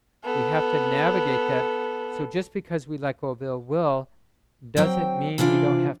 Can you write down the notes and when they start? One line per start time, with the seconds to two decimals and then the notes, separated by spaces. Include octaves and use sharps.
0.24 B3 A4
4.77 F#3 C4 G5
5.38 C3 E3 D4 F4 D5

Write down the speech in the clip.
We have to navigate that. So just because we let go of ill will doesn't mean we don't have